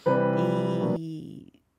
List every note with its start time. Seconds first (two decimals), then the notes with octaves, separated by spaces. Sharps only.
0.06 C3 E3 G3 C4 B4
0.81 B2 F#3 A#3 D4